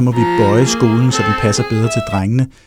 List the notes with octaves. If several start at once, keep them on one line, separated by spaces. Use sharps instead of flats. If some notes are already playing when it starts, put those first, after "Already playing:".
F3 A#5
A#3 G#4
C4 A4
G#4
E5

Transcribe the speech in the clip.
må vi bøje skolen, så den passer bedre til drengene,